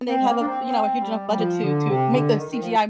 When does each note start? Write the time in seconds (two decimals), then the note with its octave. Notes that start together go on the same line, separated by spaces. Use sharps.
0.09 C4
0.22 G#3
0.27 A#3
0.40 D4
0.46 C4
0.64 C4
1.01 G3
1.30 G3
1.37 F3
1.62 D3
1.87 C3
2.11 D3
2.36 D#3
2.51 D#3
2.61 F3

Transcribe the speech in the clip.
they'd have a you know a huge enough budget to to make the CGI